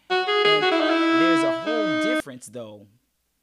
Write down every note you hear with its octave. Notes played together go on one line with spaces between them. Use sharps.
F#4
G#4
G#4
F#4
E4
D#4
E4
D#4